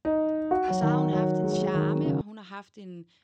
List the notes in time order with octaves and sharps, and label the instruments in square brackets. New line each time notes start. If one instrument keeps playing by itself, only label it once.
[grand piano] D#4
F#4
F#3
D#3
F#3
G#3
F#3
G#3
D#3
C#3